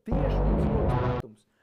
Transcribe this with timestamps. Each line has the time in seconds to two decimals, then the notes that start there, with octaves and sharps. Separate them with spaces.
0.12 G1
0.44 G#1
0.58 C#2
0.71 G1
0.89 B2
1.03 B2